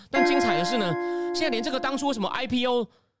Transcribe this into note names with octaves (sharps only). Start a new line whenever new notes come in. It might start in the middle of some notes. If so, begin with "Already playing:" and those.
D4 F4 F5 G#6 C7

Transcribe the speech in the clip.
但精彩的是呢，现在连这个当初为什么 IPO